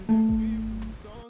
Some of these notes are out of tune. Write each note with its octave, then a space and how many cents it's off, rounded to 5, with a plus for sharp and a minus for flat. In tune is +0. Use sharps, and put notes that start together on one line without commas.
A3 +5